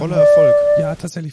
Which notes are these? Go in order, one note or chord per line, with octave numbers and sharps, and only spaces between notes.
D5